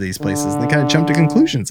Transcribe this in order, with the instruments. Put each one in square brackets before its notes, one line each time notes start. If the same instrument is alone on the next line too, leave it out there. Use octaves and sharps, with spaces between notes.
[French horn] D3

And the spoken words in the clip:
these places and they kind of jump to conclusions